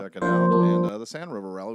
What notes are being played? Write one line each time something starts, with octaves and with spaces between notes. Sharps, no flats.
F3 A#3 D4 C5
F3 A#3 D4